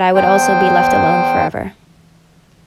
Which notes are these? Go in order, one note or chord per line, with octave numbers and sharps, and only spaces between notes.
E2 C5 G5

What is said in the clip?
I would also be left alone forever.